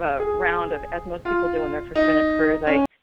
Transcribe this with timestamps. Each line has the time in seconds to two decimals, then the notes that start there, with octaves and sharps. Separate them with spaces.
0.20 G#4
1.25 F4
1.95 D#4
2.67 C#4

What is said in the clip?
a round of as most people do when they're first starting their careers i you